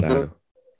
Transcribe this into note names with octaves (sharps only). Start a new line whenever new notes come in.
C3
C#3